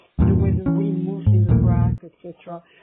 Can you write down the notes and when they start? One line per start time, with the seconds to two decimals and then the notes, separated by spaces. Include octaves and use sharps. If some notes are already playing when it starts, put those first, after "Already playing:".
0.19 E2 G2 A#2
0.66 E3 C#4
1.27 G#2
1.49 D#1 A#1 A2 A#3